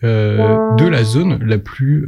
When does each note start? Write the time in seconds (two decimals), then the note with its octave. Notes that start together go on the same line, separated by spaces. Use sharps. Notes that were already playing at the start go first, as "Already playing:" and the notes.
0.37 A3